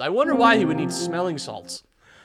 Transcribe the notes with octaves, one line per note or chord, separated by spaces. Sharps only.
C#4
A#3 C4
C3
F3
F3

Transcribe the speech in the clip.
I wonder why he would need smelling salts.